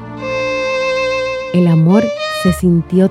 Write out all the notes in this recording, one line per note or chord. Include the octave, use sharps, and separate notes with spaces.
C5
D5
D#5